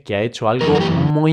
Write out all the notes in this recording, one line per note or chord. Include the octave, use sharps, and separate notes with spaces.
F#2 E3 A#4
A#4
G4